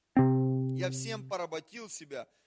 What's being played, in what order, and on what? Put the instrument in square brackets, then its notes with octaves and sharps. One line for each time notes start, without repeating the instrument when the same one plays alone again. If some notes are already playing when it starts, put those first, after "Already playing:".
[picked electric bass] C3 C4